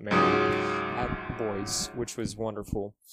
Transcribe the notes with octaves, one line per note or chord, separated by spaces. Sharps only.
C#2 G#2 F#3 G#3 D#6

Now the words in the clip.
married at Boyce, which was wonderful.